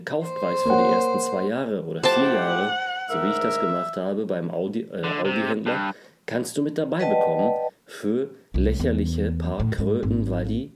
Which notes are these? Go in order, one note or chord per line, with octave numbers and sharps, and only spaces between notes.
C5
A#3 C#5 F#5
A2 F3 G4 C5 F#5 G5 A5
G#2 D3 A#4 E5
D3
C3
G2
B4 D5 D#5 F#5 G5 A5
C2
E2
A2
G#2
G#1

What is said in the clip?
Kaufpreis für die ersten zwei Jahre oder vier Jahre, so wie ich das gemacht habe beim Audi-Händler, Audi kannst du mit dabei bekommen für lächerliche paar Kröten, weil die